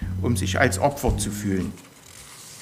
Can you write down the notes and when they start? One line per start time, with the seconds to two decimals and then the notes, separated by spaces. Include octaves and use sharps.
0.02 F#2
1.08 G#2